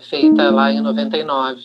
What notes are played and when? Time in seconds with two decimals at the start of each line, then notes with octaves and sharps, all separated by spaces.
0.23 D#4
0.32 A3
0.41 F4
0.50 A3